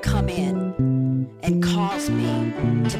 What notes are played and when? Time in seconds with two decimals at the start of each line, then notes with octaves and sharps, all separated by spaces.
0.06 C2
0.37 F#3
0.79 C3
1.47 F3
2.08 A#2
2.63 A#2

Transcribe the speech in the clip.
come in and cause me to